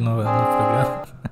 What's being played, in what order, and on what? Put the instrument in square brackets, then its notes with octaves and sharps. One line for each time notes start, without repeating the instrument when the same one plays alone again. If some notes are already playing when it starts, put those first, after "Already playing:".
[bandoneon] C4 D4 G#4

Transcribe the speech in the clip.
no, no programa.